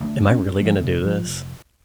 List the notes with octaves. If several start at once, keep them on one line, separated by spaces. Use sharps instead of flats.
D2 G3 A3
C#4
F3 G3 A3
D2 C3
F3
F1